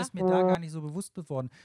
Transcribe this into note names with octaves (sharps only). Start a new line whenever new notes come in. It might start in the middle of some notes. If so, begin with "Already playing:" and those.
F#3